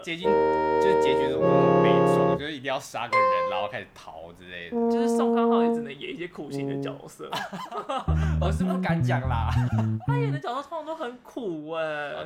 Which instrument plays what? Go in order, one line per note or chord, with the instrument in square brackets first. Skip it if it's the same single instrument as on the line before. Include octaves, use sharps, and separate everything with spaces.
[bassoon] D#2 [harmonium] A#4
[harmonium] C#3 F3 C#5
[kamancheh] C5 [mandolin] C6
[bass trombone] A#3
C#3
[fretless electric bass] D#2
F#3
E3
B2
E1
B2
A2
C#3